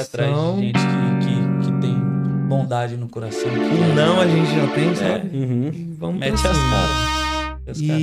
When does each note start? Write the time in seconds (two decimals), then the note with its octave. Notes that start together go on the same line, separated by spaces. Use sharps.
0.75 C#3 F#3 G3 A#3
3.20 A3 D4 F4 F#4 A4
6.33 C2 D#4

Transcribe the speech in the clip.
atrás de gente que, que, que tem bondade no coração. Que O quer não ajudar. a gente já tem, sabe? Uhum. E vamos Mete pra as cima. caras, mano. Mete as caras.